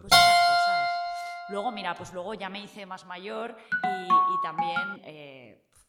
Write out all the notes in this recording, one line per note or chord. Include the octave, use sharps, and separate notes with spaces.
F5 F#5 C6
F#6
F#5
C#6
G#5
F6